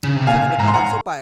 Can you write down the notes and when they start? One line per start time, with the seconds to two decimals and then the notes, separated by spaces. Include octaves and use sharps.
0.04 C#3
0.16 C3
0.27 A#2 F5 G#5
0.59 G#2 A#5
0.68 C6
0.74 F#5 A#5